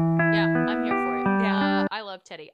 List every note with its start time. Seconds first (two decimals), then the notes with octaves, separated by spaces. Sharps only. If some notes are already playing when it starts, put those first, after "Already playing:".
Already playing: E3
0.19 E4
0.55 B3
0.91 G4
1.26 G3
1.61 D4